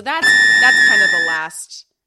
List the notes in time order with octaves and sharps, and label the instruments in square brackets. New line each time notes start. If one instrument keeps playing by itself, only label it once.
[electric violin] A6 A#6